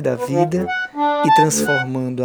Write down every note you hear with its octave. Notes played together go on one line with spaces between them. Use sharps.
B3
F3
F2
F#5
D4
A5
D2
F#5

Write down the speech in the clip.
da vida e transformando